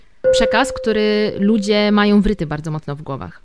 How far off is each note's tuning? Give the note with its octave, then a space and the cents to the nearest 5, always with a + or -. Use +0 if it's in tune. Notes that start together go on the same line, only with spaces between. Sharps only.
C5 -20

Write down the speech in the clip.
przekaz, który ludzie mają wryty bardzo mocno w głowach.